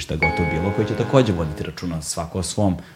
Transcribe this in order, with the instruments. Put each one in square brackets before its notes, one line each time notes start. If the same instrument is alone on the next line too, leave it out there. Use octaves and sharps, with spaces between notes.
[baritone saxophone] G#2 [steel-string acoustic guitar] G#3 C4 A4 [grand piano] G#5 [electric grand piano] C#7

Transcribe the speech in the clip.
šta god to bilo koji će takođe voditi računa svako o svom